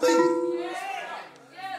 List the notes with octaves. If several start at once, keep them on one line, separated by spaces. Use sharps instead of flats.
B4
E4
B4
F4